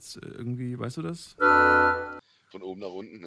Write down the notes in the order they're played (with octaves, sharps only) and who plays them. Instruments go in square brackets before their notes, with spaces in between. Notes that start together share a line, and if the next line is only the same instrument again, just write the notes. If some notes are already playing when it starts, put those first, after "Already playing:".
[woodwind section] F2 D4 F#4 A4 B4 F6